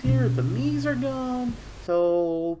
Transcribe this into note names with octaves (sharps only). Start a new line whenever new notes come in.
B2 C#4
G1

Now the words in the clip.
here. The Mii's are gone, so